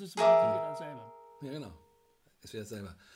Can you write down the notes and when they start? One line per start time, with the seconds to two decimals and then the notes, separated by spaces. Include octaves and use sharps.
0.17 G#4 A#4 E5 D6